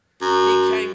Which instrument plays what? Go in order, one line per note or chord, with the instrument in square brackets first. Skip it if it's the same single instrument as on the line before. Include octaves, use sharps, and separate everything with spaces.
[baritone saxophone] F#2